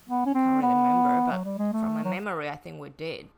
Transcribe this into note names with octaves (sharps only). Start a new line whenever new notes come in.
B3
C#4
C4
B3
F#3
G3
G#3
A3
F#3